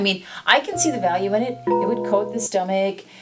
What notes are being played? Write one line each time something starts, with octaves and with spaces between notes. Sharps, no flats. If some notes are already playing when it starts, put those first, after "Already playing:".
B2 F5
G#3 F4 B4 A#5